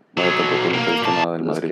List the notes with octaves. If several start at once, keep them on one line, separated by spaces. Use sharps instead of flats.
B1 F#3
A#3
A#2 A5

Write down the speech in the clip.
No, yo tampoco nunca he visto nada del No es Madrid.